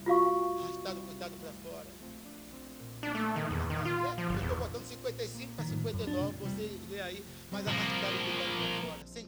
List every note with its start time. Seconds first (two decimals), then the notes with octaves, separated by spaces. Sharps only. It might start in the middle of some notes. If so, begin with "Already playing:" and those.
0.06 F4 F#4 F5 C#6
3.03 D4
3.15 A3
3.36 D#3
3.51 E2
3.70 D#3
3.85 F4
4.18 F3
4.30 G1
4.41 E2
5.59 D#3
5.71 A2
5.94 F#2
6.07 D4
6.21 C3
7.68 F3 A#3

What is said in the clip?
arrastado, coitado para fora. Tá lá, eu estou botando 55 para 59, você lê aí, mas arrastado, coitado para fora, sem